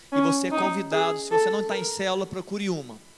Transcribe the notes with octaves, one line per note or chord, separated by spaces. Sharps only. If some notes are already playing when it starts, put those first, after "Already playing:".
C#4
D#4
G#4
A4
A#4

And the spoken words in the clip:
e você é convidado. Se você não está em célula, procure uma.